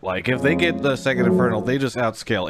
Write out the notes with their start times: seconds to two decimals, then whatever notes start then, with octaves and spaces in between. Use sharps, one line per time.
0.30 F2 C#3 G#3
1.12 F#2 F3 A3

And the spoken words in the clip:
Like, if they get the second Infernal, they just outscale.